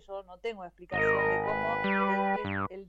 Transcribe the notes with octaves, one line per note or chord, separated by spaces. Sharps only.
G#1 A#4 D#5
B4
G3
G2